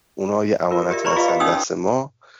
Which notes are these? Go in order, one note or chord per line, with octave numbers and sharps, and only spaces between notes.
F4 A#4
G4 A#4 D5 E5
B4 C5 D5 A#5 B5 C#6
F4 G#4 D#5 F5
G4
C#4 D#4 C#5 G5 D#6 E6